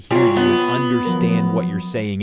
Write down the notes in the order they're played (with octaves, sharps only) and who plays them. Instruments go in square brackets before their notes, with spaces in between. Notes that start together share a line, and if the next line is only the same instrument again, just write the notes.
[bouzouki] F#3 G3 [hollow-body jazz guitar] F4 G5 G#5
[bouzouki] B3
[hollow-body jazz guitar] F3 F#3 A#4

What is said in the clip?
hear you and understand what you're saying